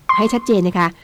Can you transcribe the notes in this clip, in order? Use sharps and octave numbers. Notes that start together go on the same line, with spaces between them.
C6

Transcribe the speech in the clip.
ให้ชัดเจนนะคะ